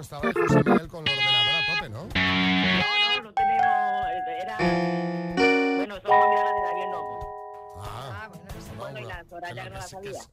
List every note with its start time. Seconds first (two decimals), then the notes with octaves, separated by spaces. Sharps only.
0.23 A#3 G4 D5
0.36 F4 G#4 A4
0.49 C#3 F3 A3 D4 A4
0.66 G3 A#3 B3 F4 G#4
1.07 G#4
2.16 F#2
2.64 F#2
2.81 G#4
3.37 G5
3.59 F#5 G#6
4.59 E3 F3
5.37 C#4 F#4 A#4 D5
6.08 G#4 D#5 F#5 G5 B5 A#6